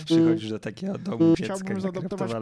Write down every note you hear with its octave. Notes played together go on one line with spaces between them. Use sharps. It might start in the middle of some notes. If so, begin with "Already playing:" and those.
E3
E3